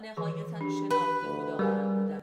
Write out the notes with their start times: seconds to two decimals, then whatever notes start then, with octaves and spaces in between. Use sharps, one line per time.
0.17 D#3 E3 G#4
0.61 D4 G4
0.90 B4
1.23 D2
1.59 G3 G#4 A#4 F5 G#5